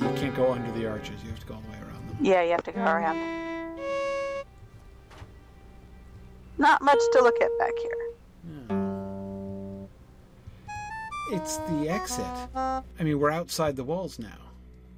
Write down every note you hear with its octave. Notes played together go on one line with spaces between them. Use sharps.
C#3 B3 G4
G3
E4
C#5
A#4
G2
G#5
A5
D6
D#4
F#4
B3
C4